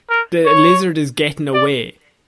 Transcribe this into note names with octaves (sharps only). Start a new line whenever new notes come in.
A#4
C#5
D5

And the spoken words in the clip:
the lizard is getting away,